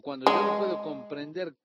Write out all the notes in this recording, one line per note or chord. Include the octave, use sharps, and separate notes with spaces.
G#3